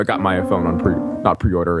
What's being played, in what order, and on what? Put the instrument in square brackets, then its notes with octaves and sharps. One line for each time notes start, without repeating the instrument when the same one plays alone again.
[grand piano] C#4
B3
C4
B3
A#3
D4
D#4